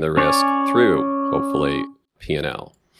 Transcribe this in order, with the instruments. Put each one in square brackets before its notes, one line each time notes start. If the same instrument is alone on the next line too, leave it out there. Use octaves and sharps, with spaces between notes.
[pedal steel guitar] C#4 C#5 D5 G#5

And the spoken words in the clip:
the risk through hopefully P&L.